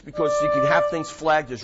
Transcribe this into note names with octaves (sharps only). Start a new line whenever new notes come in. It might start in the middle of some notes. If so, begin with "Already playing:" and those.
D5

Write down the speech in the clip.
because you can have things flagged as